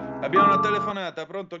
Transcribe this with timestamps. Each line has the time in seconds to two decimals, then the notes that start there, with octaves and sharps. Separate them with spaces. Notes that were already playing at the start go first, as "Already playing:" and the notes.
Already playing: C#2 C3 E3
0.36 F#2 C#3 F3 A3 D6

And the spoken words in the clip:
Abbiamo una telefonata, pronto?